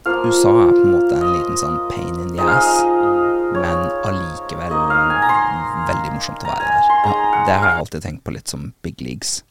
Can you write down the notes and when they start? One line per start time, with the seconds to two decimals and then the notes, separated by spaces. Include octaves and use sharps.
0.05 F3 A#3 F4 F5
1.21 D#5
2.38 F3 G#3 D#4 D#5
2.48 F5
2.57 D#5
3.55 C#5
4.71 A#3 D#4 D#5
4.90 F5
5.10 G#5
5.22 A#5
5.29 C6
6.45 A#5
6.60 G#5
6.89 C6
7.03 G#3 D#4 A#5
7.33 F#5
7.62 F5